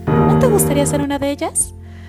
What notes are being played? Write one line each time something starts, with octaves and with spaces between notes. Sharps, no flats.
F1 D#2 D#3 A#3 D#4 D#6